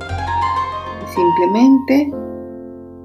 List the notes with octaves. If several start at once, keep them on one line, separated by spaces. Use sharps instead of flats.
F5
G5
G#5
F4 A#5
F4 C6
C5 C#6
D#5
F4
F4
C5 A#5